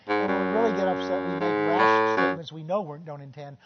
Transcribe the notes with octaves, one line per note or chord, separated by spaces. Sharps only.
G#2
F#2
G#2
A2
F#2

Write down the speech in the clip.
And when we really get upset, we make rash statements we know we don't intend.